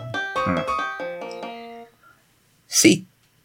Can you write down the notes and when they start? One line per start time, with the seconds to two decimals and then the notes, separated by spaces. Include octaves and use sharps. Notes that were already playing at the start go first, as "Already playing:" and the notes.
Already playing: E5
0.14 G4
0.36 C5 C#6 D#6
0.57 E5
0.68 C#6 D#6
0.79 G4
1.00 F3
1.21 A#3
1.43 A#3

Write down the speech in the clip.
Hmm. Sitten